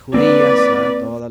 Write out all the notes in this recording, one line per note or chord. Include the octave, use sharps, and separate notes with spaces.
A#3 C4 B4 D5